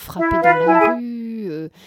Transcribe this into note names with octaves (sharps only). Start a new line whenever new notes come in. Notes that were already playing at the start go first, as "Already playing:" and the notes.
E4 E5
F4 B4 F5
E4 G#5
A5
G#4 G#5